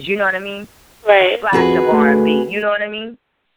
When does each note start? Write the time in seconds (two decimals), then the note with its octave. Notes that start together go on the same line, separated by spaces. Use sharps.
1.53 F2 F#4 G#4 B4
1.92 A3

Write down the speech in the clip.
You know what I mean? right. A flash of R and B. You know what I mean?